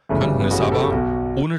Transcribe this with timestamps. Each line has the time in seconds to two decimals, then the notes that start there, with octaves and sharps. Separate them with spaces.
0.09 G1 F#2 C#3 E3 A3
0.20 G3
0.40 B3
0.50 G1 F#2 C#3 E3 F#4
0.61 G4
0.72 A4
0.81 G4
0.91 B1 B2 F#4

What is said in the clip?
könnten es aber, ohne